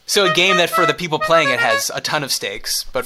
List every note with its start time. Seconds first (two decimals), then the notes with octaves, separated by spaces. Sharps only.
0.25 D#5
0.49 D#5
0.73 E5
1.21 D#5
1.33 E5
1.45 C#5
1.58 A#4
1.69 C#5